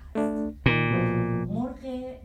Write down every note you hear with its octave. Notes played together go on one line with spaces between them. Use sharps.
A3 D4
A#2 D#3
B2 F3